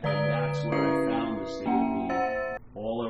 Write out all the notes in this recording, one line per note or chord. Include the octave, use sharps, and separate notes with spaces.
D3 B4 D5 A#5 D#6 D7
C#4 E4 B4 E5 D#6 C7
A#3 C#4 E5 F#5
C5 E5 F#5 E6 A6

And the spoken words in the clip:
and that's where I found the state of being. All